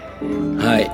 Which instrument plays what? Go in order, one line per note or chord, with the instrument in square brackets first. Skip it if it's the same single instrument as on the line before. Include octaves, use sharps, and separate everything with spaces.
[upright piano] E3 G#3 [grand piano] C4 D4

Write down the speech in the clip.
はい。